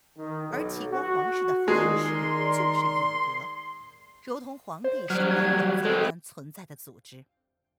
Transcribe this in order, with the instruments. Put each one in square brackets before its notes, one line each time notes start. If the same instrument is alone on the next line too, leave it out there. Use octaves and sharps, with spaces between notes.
[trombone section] D#3
B1
F#4
[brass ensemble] D#3 A#4 D5 [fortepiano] G#3 [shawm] C6
[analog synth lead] C5
[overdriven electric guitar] F#3 G3 [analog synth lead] F6
[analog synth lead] G#6
[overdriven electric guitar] G#3 C4 [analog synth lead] A4